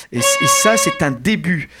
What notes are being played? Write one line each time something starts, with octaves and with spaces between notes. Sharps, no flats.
C#5